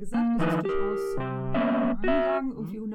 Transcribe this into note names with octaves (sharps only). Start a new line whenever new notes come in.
A#3
D#3 F3 D#4 E4 B4
G4 A#4
C3 G4
A#3 B3 C#4 E5
F#4 E5